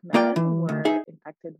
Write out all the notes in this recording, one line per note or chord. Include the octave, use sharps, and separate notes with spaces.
A#3 F4 D5 G5
E3
D2
D#4 G#4 E5